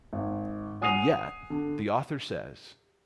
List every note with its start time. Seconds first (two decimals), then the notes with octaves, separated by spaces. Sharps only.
0.13 G#1
0.81 F#5 G#5 D#6 C7 D#7 F7
1.50 D3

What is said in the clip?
And yet, the author says,